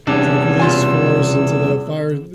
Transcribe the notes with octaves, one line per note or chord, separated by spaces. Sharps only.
E2 C3 G3 C#4 D4 E6
B2 F4 G#5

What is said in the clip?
to the police force and to the fire